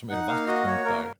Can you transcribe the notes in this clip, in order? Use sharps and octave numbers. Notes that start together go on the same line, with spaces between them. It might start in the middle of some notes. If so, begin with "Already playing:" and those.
D#4 F#5
A#3 F5
F#4 D#5
A#3 C#5
A#3 A#4